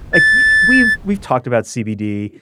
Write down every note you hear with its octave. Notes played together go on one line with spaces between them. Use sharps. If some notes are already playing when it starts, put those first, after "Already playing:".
A6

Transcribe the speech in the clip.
Like we've we've talked about CBD.